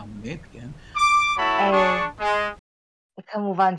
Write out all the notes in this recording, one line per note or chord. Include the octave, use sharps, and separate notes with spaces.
D6
A3 E4 F#4 C#5 A5 B5
D4 G#4 C#6
G#3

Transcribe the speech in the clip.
המונית, כן? כמובן